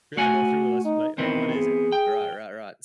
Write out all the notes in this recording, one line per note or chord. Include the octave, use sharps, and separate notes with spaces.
A3 F#4 F#5 G#5
D#4
D#3 E3 B3 C4
G#4
G5